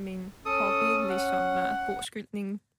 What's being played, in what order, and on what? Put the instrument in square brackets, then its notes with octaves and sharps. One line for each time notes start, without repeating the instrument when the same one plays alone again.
[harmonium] C#4 [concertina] A4 D#6
[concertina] F#5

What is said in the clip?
min hobby, ligesom uh, bordskylning